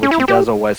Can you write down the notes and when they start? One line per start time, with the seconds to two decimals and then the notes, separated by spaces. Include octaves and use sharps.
0.03 C#4
0.11 E4
0.20 C4
0.28 G4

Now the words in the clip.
which he does always